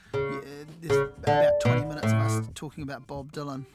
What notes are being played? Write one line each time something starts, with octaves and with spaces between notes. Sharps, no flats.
C#3
C#3
D3
B2
A2